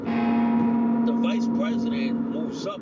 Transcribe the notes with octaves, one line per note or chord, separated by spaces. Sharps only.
A#3 B3 G#5